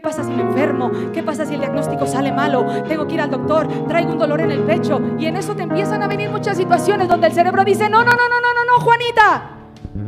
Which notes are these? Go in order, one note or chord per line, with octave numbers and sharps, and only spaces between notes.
D#4
A#2 F4
B3
F#4
G#3
G#3 G#4
F3
G#3
A#3
A#3
A#3
D#3 A#4
D#3 C#5
D#3 D#5
C#3 F5
C#3
G#3
F#5
B3 F5
G#3 F5
G#3 B4
G#3
F3
C#3
B3
B3
C#3
D#3
A#3
A#3
D#3
D#3
D#3
A#2 G#4
G#3
B3
G#3
A#2
G#3
D#3
D#3
G#3
D#3 D#4
B3
D#3
B2
B3
F#3
F#3 F4
B3
D#4
B3
A#2 F4
G#3
B3
B3
A#2
G#3
G#3
B2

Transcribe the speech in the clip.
pasa si me enfermo? ¿Qué pasa si el diagnóstico sale malo? Tengo que ir al doctor, traigo un dolor en el pecho. Y en eso te empiezan a venir muchas situaciones donde el cerebro dice, no, no, no, no, no, no, no, Juanita,